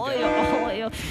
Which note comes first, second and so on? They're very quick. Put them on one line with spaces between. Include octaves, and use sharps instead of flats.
B3 D#4 F3 D4